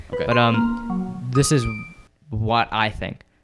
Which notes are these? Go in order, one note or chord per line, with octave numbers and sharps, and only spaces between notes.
B4
C6
A#3
F#3
D#6
D7